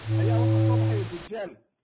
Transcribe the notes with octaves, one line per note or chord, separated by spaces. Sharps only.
A2